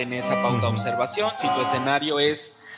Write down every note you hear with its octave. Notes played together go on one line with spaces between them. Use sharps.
G3 C4 E4 G4 B4 D#5
F5
G#5
G5
A2 F3 G#3 C#4 F#5
F#5
G5